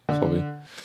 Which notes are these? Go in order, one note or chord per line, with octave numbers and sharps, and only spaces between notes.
D3